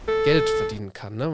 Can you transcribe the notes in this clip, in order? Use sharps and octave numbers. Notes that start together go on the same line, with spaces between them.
A4